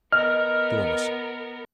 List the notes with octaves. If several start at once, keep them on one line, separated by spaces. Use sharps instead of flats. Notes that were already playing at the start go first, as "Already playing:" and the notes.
B3 A#4 D#5 F6